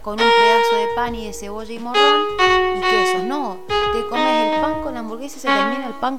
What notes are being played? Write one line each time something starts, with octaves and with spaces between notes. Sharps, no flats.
A#4
G#4
F#4
F#4
G#4
D#4
C#4